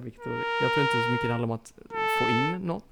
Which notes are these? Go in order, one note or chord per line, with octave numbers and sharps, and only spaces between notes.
A#4
A4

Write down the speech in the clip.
Viktor. Jag tror inte så mycket det handlar om att få in något.